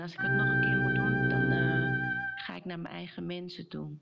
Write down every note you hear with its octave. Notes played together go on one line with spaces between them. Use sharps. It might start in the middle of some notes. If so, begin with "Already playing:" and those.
B1 C3 G5